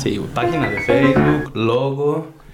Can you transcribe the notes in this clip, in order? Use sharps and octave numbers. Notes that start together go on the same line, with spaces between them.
F4
B6
C#7
C#4
C4
D2
G#6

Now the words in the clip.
Sí, página de Facebook, logo.